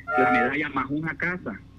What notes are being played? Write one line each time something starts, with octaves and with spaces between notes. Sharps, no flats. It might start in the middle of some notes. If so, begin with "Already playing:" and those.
A4 D#5 F5 F#5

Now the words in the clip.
la medalla más una casa.